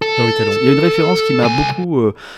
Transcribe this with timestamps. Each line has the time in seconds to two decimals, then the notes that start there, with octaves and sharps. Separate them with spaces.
0.02 A4
1.43 C2 G#5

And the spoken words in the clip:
il y a une référence qui m'a beaucoup euh,